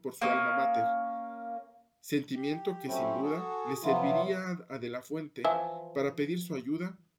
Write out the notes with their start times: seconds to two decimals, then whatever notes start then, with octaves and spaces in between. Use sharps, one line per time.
0.21 A#3 C#4 D#6
2.35 G4
2.87 F#3 A3 C4 C#4 E4 G4
3.22 F#4 G#4 A4
3.84 C3 F3 F#3 B3 E4 F4
5.44 E3 F3 E5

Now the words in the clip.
por su alma mater, sentimiento que sin duda le serviría a De la Fuente para pedir su ayuda